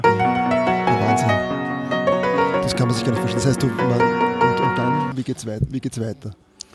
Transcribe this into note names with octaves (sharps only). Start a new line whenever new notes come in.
F#3 A#4
F#5
B2
F#5
B2
E5
F#3 F#5
F#3 G#5
B2 F#5
F#3 D#5
C#3
C#3
F#3 D#5
C#5
F#3
B4
C#3 A#4
F#3 C#5
A#2
A#2
F#3
F#3
A#2
F#3 B4
B2 A#4
B2 A#4
F#3 A#4
F#3
B2